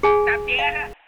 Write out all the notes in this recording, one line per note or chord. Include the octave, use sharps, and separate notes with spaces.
G#4 G#5
F5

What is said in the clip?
Na Terra,